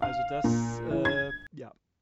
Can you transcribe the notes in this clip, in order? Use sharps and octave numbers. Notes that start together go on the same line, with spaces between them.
F5
A#2
E3
G#6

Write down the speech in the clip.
Also das, äh, ja,